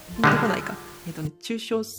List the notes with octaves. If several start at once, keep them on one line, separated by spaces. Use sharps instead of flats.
D3 G3 G#3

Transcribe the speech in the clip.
ピンとこないか？えっ、ー、とね、抽象